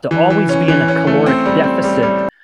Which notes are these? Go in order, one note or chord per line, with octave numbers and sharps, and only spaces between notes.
E3
E3
C#4
E3
C#4
A3
C4
G3
C4
G3
G3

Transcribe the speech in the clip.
to always be in a caloric deficit